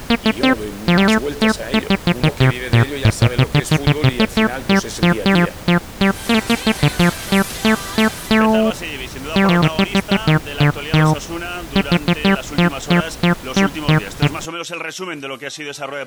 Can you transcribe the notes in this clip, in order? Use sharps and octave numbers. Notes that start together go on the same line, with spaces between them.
A#3
A3
C4
F3
G3
A3
A3
A3
G3
F3
D#3
C3
A#2
A2
A#2
C3
D3
D#3
D3
C3
A3
A3
G3
F3
G3
F3
F3
G3
A#3
A3
A#3
A3
D3
F3
G3
A3
A3
A3
G3
F3
D#3
G3
G3
G3
D#3
D3
D#3
G3
F3
F3
G3
F3
F3
F3
G3
D#3
D3